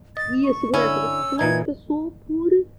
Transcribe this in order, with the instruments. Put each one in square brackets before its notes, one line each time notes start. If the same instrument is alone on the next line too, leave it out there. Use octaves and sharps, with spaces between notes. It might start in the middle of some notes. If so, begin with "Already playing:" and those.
[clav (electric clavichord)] D#5 [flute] A6
[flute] C#6
[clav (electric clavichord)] D3 E4 G#5 [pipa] C#4 [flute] E6
[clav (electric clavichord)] A#2 E3 D#4 [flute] G#6